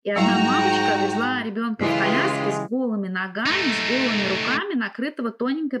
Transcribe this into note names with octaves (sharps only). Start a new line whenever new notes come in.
G#2 F#3 G3 E4 F#4 G5 A#5
C#3 E3 G#3 F4 G4
A3 D#4